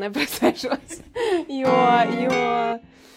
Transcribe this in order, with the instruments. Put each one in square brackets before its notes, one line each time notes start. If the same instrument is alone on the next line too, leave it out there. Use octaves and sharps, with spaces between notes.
[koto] E3 A3 [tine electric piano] F#3 A#3 C#4 [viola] A#4 F5
[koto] G4 F#5 [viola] G#4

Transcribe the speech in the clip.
neprecēšos. jo, jo,